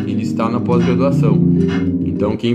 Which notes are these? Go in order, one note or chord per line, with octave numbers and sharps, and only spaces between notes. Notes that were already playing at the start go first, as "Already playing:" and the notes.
Already playing: G#2 C3 G3
A#3
D#3
G3
G#2
F3
F2
F2
D3
F3
F2
G3
F#2
C4
D#3
G3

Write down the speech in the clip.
ele está na pós-graduação. Então, quem